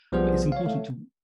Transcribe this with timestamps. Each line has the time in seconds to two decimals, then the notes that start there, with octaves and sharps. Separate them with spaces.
0.12 B1 F3 G3 B3 G#4 C5
0.52 C#5 F5
0.66 A3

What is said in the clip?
but it's important to